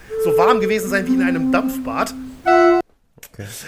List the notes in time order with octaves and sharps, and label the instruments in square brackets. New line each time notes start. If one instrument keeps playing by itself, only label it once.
[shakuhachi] A4
B3
C4
[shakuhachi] F4 [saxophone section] E5 F#5